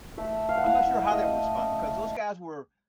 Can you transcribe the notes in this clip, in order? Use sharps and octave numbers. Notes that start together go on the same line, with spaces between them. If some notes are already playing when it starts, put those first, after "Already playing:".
A3 E5
F5
F#5
E4 F5
E5
A3 D#5
C#4